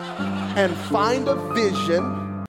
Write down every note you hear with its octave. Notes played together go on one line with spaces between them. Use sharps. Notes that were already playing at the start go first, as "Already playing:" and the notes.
Already playing: F3
G2
G2
D3
F3 D6
D#6
G2
D#6
G2 D6